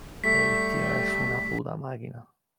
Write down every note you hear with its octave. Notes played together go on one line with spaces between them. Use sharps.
G3 A3 B6